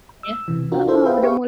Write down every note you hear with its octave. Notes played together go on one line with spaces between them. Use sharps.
E6
C3 E3
D4 F4 F#4 A#4
E4 A4 C5 E5
G#4 B4 C5 E5 F5 G5
G4 B4 E5 F5 C#6